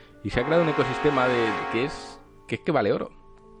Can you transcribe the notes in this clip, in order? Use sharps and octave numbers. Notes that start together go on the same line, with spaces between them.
A#3 C4 C#4 F#4 G#4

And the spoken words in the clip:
Y se ha creado un ecosistema de que es que, es que vale oro.